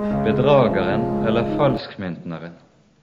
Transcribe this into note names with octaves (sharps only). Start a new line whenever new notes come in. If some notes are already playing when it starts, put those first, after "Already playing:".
Already playing: G#3
C#3
C#3
C#3
F3
C#3
G#3
G#3
D#4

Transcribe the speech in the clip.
bedrageren eller falskmyntneren,